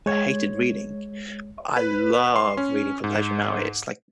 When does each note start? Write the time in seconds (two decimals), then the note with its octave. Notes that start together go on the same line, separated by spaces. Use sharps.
0.06 G#3 C#5 G#6
1.77 B4
2.36 C6
2.57 C#4
3.04 G#2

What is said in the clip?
hated reading. I love reading for pleasure now. It's like